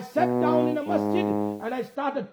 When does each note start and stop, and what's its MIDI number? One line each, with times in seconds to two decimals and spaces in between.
0.18 0.73 47
0.87 1.58 44